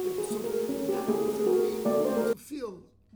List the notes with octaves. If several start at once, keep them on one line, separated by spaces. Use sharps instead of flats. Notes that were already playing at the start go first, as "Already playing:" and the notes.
Already playing: F#4
G#4
A3
A#4
C#4
G4
A3 G#4
G#4
F#4 A#4
A3 D5
C5
A#4